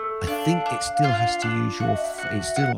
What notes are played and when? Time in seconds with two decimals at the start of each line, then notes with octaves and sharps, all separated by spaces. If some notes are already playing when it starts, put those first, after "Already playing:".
Already playing: A3
0.27 D4 F5
0.66 D4
1.04 F4
1.42 D4
1.80 F#4 F5
1.87 E5
1.95 D#5
2.02 E5
2.18 F#4
2.56 F#5